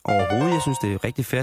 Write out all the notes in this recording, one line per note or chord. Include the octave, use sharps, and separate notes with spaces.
F5
D5
F#5
C5
A#5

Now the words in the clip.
Overhovedet, jeg synes, det er rigtig fair.